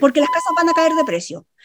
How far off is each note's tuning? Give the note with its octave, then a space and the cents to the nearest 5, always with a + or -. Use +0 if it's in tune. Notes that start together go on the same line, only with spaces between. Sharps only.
B5 +30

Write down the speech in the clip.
Porque las casas van a caer de precio.